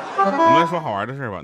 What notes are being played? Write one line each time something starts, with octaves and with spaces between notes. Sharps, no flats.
G4
G3
C#4
E4